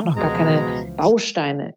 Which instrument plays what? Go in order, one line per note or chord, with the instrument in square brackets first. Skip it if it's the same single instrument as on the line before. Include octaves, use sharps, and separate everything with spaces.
[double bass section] C#2 E3 F3 [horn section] B2 A#5 [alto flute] G#3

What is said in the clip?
auch noch gar keine Bausteine.